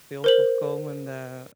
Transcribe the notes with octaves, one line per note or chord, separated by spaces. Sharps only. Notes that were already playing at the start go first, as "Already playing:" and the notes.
A#4 C5 F#7